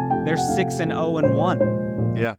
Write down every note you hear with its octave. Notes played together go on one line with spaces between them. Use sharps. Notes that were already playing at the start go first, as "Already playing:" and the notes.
Already playing: C3 F3 A3 G#5 A5
C3 F3 A3 G5
F#5
C3 F3 A3 F5
C3 F3 A3
A#2 F3 G#3 C5
C#5
A#2 F3 G#3 C5
A#2 F3 G#3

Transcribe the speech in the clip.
they're six and zero and one. Yeah.